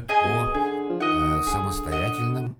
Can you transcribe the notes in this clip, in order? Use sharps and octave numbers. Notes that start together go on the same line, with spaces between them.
G#4 D#5 G#5
B2
D3 G#4
F3
D#3 D#5 F#5
D3 G#4
D#5 F#5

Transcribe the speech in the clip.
идет о самостоятельном